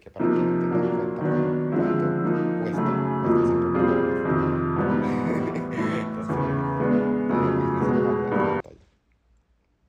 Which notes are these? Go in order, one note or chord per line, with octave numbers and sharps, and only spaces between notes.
C3 F3 A#3 D#4
A#2 F#3 A#3 D4
D#3 F#3 B3 D4
D3 F3 G#3 C4 E4
F3 A#3 D#4
F#2 C#3 F#3 A3
F2 C3 F3 A#3
A#2 G3 C4 F4 G#4
F2 C3 D#3
G#2 E3 G3 B3
A2 E3 G3 B3
A2 E3 A3
E2 C#3 E3
E3 G#3 B3 D4
F2 C#3 F#3 A3
B2 G#3 B3
G2 E3 G3 A#3